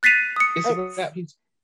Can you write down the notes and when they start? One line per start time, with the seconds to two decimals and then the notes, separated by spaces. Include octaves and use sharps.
0.03 F#6 A6 B6 C7 D#7 F7
0.36 D#6 C#7